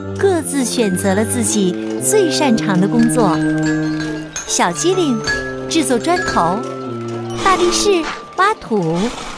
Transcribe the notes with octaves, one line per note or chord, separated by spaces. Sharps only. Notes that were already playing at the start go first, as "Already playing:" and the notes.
Already playing: G2
F2
G2
A2
C3
D#3
D3
C3
A#2
A2